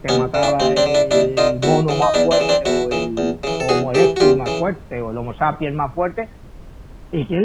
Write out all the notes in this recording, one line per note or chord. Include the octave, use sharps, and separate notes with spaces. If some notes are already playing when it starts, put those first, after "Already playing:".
D#2 B3 C#4
D3
D4 E4
D#2 C4
C4 D4
D3
D4 E4
D#2 D4 E4
D3 D#4 F4
E2 E4 F#4
C#3 E3
D#4
E2 D4 E4
C4 D4
C#3 E3
C4 D4
E2 E4 F#4
C#3 E3
E2
C#3 E3
A4
E2 F#4 G#4
C#3 E3 G4 A4
F#4
E2 F4 G4
C#3 E3